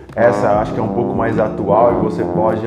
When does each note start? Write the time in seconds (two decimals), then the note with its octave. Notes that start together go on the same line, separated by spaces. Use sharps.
0.17 G#2 G3
0.34 C3
0.51 E3
0.68 G2 C3
0.85 G3
1.02 C3
1.19 D4
1.35 F3
1.52 A#3
1.69 F#2 F3
1.86 D4
2.02 F3
2.18 F2 D#4
2.35 F3